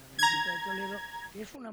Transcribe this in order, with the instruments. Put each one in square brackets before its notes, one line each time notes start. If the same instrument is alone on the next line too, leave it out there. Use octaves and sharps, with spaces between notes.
[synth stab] A#5 G#6